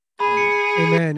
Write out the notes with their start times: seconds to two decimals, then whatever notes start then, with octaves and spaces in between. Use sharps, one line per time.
0.20 G#4 B5
0.37 C#7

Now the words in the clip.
Amen. Amen.